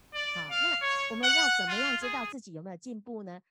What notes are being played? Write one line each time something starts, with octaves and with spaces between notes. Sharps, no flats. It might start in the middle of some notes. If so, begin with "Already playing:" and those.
D5
F5
C#5
F#5
F4
G#4